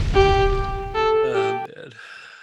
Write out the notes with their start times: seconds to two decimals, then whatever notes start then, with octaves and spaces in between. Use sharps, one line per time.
0.14 G4
0.95 A4
1.34 G4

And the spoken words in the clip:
Oh man.